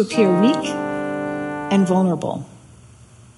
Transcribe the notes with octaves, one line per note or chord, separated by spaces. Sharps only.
D3 D#3 G3 C4 D#4
D3 D4